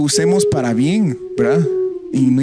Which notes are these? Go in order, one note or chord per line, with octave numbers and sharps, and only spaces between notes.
G#4
F#4
G#4
F#4
F4
F4
D#4
C#4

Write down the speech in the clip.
usemos para bien, ¿verdad? Y no